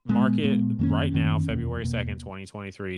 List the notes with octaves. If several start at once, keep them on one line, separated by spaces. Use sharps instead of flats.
A#2 G#3 B3
A#2 G#3 B3
F#2 D#3 A#3 C#4
F#2 D#3 A#3 C#4
E2 B2 A#3
E2 B2 A#3